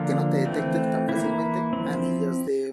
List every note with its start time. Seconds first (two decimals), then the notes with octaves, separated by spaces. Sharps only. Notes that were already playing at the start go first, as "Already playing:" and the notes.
Already playing: D3 F3 A#3 F4
0.45 E3 A3 C4
1.09 E3 A#3 E4
1.73 F3 C4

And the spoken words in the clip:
que no te detecten tan fácilmente. Anillos de